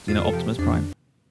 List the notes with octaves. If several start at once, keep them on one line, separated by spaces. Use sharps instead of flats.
F2 F4
A4
C3 F3 G4
F2 D4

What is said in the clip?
Do you know Optimus Prime?